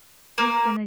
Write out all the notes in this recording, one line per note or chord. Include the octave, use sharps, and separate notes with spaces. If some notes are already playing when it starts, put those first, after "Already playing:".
A#3